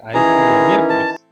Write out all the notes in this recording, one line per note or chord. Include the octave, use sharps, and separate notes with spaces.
D#3 E3 C#4 G#4 A#5
A5